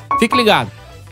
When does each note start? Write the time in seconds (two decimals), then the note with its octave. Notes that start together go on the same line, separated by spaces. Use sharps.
0.11 C#6
0.32 C#6